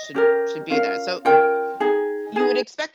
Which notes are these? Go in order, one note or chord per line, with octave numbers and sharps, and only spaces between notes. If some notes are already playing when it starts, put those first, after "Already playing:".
Already playing: D#5
C#4 G4 A#4
C#4 F4 A#4 F5
C#4 F4 A#4 G5
D#4 G#4
D#4 G#4